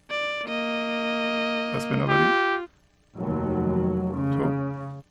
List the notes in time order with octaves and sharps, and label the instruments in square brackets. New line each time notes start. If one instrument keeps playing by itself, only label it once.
[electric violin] D5
A#3 D#5
[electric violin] F4 [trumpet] G4
[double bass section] F1 D#2 F#3
C#3